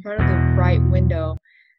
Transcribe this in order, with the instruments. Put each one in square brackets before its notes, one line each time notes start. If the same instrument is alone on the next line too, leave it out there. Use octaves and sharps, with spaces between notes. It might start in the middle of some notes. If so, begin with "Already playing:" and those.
[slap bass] E2 B2